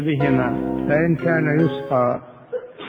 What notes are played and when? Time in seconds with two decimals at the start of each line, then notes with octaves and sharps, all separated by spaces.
0.20 C2 B4 F5 A#5
1.19 C3 F4 F6
1.58 G#4 C#5 G6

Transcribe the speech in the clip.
بهما. فإن كان يسقى